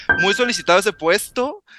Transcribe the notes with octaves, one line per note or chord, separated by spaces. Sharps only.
G6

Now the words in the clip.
muy solicitado ese puesto